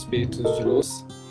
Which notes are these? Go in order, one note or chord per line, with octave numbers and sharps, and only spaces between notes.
E2 G#2 C3 C4
E4
F#4 A4 A#4 D#5
F4 G4 G#4 B4